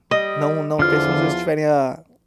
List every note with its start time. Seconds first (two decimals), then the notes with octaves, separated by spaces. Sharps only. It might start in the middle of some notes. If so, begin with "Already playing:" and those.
0.11 G3 D#5
0.79 E2 D3 F3 F4 F6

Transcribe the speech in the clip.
Não, não tem, se vocês tiverem a,